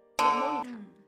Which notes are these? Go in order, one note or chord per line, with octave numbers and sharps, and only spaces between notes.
D3